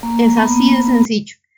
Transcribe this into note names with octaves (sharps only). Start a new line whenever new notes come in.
A#3
B3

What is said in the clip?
Es así de sencillo.